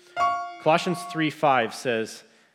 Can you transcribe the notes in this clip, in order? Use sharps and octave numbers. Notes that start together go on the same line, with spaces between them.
F5 C#6